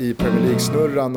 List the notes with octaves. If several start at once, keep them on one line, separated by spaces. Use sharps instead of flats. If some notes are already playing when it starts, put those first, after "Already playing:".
F#3 G3 A3 C4 D#4 F#4
B2 A3